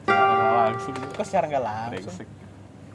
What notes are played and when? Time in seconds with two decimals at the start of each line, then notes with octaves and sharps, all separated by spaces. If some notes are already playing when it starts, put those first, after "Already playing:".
0.08 G4 F5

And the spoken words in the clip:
Cara gak langsung kok secara nggak langsung?